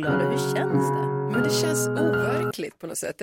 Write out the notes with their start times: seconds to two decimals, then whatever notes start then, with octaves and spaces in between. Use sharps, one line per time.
0.03 F#6
0.07 C#3 F#3 F6
0.70 C#3 F#3
1.34 B2 G#3 F6
1.97 B2 G#3 F#6
2.13 F6
2.29 E6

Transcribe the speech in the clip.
lördag. Hur känns det? Men det känns overkligt på något sätt.